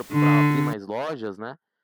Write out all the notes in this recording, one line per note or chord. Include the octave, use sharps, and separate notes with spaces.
D3